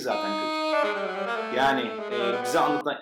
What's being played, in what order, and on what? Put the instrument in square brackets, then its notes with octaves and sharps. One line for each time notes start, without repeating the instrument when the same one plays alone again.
[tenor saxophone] D#4
D4
G#3
G3
F#3
G3
A#3
A3
G#3
G#3
G3
B3
B3
B3